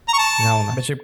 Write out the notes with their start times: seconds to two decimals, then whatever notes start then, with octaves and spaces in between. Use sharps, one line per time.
0.08 A#5
0.13 C#6
0.19 A5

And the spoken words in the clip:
gauna. Bet šiaip